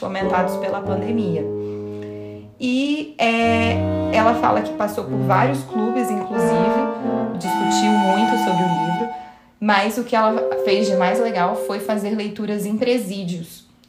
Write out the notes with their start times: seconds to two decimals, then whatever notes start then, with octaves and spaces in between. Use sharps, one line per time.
0.21 G3 A4 C#5
0.84 G#2 G#3
3.42 F#2 D#4
5.03 C3
5.71 F#4
6.32 A3 A#3 A#4 D5 A5
6.99 B2 A3 A#3 C4
7.45 G#3 E4 F#5 A5
10.29 G4 C5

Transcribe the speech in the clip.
fomentados pela pandemia. E é, ela fala que passou por vários clubes, inclusive, discutiu muito sobre o livro, mas o que ela fez de mais legal foi fazer leituras em presídios,